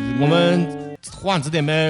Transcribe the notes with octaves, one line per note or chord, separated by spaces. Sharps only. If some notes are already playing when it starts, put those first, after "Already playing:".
Already playing: C#4
D3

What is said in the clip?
我们喝完这点嘛，